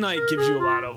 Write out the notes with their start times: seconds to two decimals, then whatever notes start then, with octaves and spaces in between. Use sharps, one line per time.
0.16 A#4
0.37 G#4
0.59 F4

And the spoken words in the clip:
Night gives you a lot of